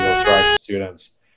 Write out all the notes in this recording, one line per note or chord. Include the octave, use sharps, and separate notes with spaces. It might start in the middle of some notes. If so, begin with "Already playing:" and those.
Already playing: F#4
G#4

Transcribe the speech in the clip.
those thriving students.